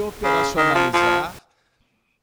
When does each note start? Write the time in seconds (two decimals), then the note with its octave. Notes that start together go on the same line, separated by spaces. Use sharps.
0.24 C#3
0.57 D#3
0.75 F3
0.93 F3